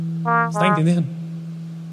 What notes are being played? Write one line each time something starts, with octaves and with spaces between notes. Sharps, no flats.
A#3
G#3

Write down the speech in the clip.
Está entendendo?